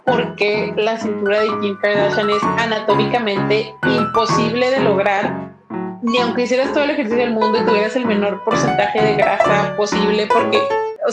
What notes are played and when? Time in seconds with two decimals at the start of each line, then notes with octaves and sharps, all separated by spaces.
0.07 F#2 E3 G#3 F#6
0.54 F#2 E3 G#3
1.01 G#2 G#3
1.26 F#6
1.38 E6
1.49 G#2 G#3 D6
1.95 F#2 D3 F#3
2.12 F#6
2.23 E6
2.32 D6
2.42 F#2 D3 F#3 C#6
2.89 C#2 C#3 G#3 B5
3.35 C#2 C#3 G#3
3.83 E2 B2 G#3 F#6
3.98 E6
4.14 D6
4.29 E2 B2 G#3 C#6
4.76 F#2 C#3 G#3
5.23 F#2 C#3 G#3
5.70 A2 F#3
6.07 C#6
6.17 A2 F#3 B5
6.63 D2 D3 G#3
7.11 D2 D3 G#3 A5
7.41 B4
7.55 G#2 F#3 A4
7.68 B4
8.05 G#2 F#3
8.51 D2 C#3 E3 G#3 D5
8.67 F#5
8.82 G#5
8.98 D2 C#3 E3 G#3 F#5
9.22 E5
9.40 E5
9.44 D2 D3 F#3 D5
9.92 D2 D3 F#3
10.30 B4
10.39 A2 G#3 C#5
10.55 C#5
10.70 A4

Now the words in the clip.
por qué la cintura de Kim Kardashian es anatómicamente imposible de lograr, ni aunque hicieras todo el ejercicio del mundo y tuvieras el menor porcentaje de grasa posible, porque, o